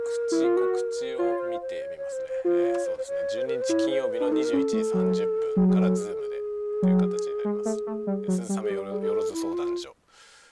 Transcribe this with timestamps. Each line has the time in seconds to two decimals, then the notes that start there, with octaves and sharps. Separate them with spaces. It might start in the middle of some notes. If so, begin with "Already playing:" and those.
Already playing: A#4
0.32 E4
0.44 F4
0.57 F#4
1.18 F4 C#5
1.40 C5
1.61 C5
1.82 C#5
1.98 C#5
2.12 C5
2.29 C5
2.45 F4 C5
2.64 C#5
2.86 C5
2.98 C5
3.07 C#5
3.38 C5
3.48 A#4
3.55 B4
3.62 C5
3.69 E4 C#5
3.90 C5
4.11 B4
4.21 D4
4.32 D#4 A4
4.44 A#4
4.53 C#4
4.56 A4
4.73 A3
4.94 F#3
5.56 F#3 G#4
5.68 G#4
5.78 A4
5.98 G#4
6.13 A4
6.20 G#4
6.82 F#3
7.45 G#3
7.65 A3
7.86 A3
8.07 G3
8.28 F#3
8.49 G3
8.62 G#4
8.69 G3 G4
8.93 G#4
9.01 A4
9.33 E4
9.53 F4